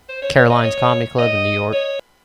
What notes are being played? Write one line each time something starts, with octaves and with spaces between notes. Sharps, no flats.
C5
C#5
C#5
D#5
C#5
D#5
C#5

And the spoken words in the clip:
Caroline's Comedy Club in New York.